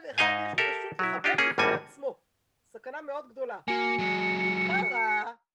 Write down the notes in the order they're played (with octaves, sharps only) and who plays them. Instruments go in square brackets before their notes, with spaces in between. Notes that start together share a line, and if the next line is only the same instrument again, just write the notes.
[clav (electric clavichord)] G#2 D#4 D#5 F5 G#5
G4 A4 A#4 E5
F#3 E4
D4 D#4 F4 G4
A#3 C#4 G#4
G#1 A2 G3 A#3 F#4 G#5
[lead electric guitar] A#3 [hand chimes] F#4 G#5 [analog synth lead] C#7
[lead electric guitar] F#3 G#3